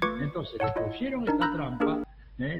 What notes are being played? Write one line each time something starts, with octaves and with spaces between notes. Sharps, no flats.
F4 B4 C#6 D6 G#6 C#7
C#5 F#5 A5 E6
E4 F4 C#5 D#5
D4 D#4 A#4
A#5 B5 E6 F#6 G6 A#6
A#3 D4 G4 G#4 A#4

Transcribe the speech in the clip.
Entonces le pusieron esta trampa ¿eh?